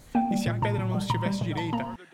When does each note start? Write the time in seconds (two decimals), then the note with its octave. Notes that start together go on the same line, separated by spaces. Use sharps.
0.15 A#3 G5
0.31 G3
0.47 A#2
0.62 A#2 A5
0.78 A#2
0.94 G3
1.10 A#2 A#5
1.26 G3
1.41 A#2
1.57 A#2 A5
1.73 A#3 A#5